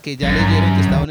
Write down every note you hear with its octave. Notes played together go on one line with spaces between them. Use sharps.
A1 F#2
G2
D2 D3 D#3